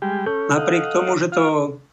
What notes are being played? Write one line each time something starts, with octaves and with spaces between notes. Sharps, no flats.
G3 G#3 G4
C#4 A4 G6
D#5 F5 F#5
F4 F5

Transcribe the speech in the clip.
napriek tomu, že to